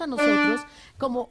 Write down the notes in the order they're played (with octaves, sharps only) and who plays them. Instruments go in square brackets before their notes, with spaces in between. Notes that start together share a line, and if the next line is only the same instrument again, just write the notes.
[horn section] D4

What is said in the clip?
a nosotros como